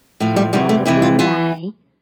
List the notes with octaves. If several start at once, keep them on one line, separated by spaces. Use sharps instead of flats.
A2 F3
G3
E2 C3 E3 G3
A3
F2 C3 E3 E4
F4
E2 E3 F4